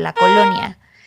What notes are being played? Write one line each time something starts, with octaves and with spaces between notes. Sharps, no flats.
A#4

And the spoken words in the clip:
la colonia